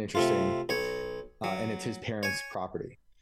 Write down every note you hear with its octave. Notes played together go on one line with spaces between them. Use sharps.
C3 A3 F4
B1 C#5
F#3
C#5 G#5